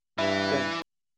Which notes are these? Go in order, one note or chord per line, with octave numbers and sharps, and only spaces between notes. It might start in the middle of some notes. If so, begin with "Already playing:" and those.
G2 E3 E4